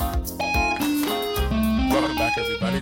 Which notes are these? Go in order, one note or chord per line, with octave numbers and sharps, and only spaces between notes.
G#5
D4
G#4
A3
C4
D#4
G#5
A#4
F#3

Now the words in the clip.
Welcome back, everybody.